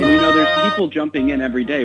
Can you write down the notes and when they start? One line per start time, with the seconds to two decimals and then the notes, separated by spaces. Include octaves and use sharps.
0.01 A#2 D#5
0.19 D#4
0.36 F3
0.53 D#4